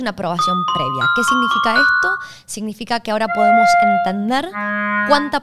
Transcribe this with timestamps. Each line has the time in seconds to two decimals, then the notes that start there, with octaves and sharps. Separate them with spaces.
0.39 D#6
0.68 C6
1.01 F6
1.28 C#6
1.51 D6
1.76 F#6
3.29 F5
4.53 G#3